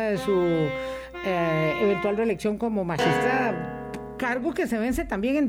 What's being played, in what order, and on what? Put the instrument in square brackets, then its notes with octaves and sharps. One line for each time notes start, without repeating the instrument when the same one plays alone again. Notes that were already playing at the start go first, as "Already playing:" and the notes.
[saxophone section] C4
F4
[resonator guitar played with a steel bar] C#3 G#3 A#3 B3